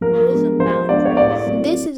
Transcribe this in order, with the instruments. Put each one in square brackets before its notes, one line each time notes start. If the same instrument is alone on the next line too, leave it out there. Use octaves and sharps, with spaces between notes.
[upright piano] F3 [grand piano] A#4
[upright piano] G#3 B3 D4 G4
[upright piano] F3 [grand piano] C5
[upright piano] G#3 B3 D4 G4 [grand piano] D5
[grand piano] C#5
[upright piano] A2 [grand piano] D5
[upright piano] F#3 A3 C4 E4